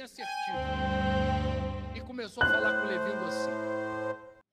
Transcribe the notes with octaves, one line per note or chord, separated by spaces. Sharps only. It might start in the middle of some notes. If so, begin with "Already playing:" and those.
G5 G#5
D2 G2 C4
A2 C5 F#6